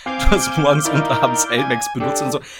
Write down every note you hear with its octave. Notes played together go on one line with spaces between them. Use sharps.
C4 F5 G#5 D6 G6
D#4 E4 A#4 D5
G#5
D4 G4 A4